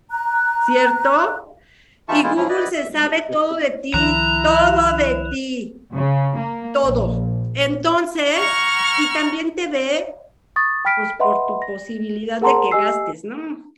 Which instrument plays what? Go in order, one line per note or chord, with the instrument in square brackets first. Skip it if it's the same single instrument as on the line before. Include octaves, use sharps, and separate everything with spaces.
[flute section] A#5 F#6
[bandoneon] E3 D#4 F4 E5 A5 C#6
E3 G#3 A3 E4 F4
G#2 F3 F#3 C#4 E4
E4 B4 D5 D#5
E5
[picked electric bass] C2 D#3 F3 [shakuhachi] E4 [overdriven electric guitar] A#5 [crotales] F#6 E7 F7
[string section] C#3
A#3
A#1
[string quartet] F#5 A#5 C#6 F6 G#6
[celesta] C#6 D#6 A6
G5 B5 F6 B6 D7
B4 D#5 E5 F#5 B5 C6
A#6
G#4 A#4 F#5 A5 A#5 C6
G4 D#5 G#5 E6 C7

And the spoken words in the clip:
¿Cierto? Y Google se sabe todo de ti, todo de ti, todo. Entonces, y también te ve, pues por tu posibilidad de que gastes, ¿no?